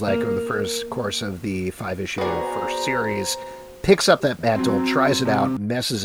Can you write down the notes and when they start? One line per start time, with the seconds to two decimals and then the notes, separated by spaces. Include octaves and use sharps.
0.08 A#3
2.18 B3 F#4 G#4 B4 C5 D5 F#5 A#5
4.56 F#3 C4
5.25 C3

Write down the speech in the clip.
like, over the first course of the five issue first series, picks up that mantle, tries it out, messes